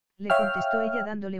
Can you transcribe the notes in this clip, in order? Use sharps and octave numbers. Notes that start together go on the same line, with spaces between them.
C#5 E5 F5 G5 F6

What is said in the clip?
le contestó ella dándole